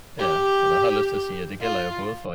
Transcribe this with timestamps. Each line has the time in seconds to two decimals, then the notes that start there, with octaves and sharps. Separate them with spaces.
0.19 G4
1.61 F4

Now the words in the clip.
Ja, og der har jeg lyst til at sige, at det gælder jo både for